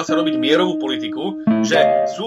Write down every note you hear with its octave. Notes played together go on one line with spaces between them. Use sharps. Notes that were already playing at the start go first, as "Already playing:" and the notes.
D#4
A3 E4
G4 C#5 D#5 F5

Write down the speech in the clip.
sa robiť mierovú politiku, že sú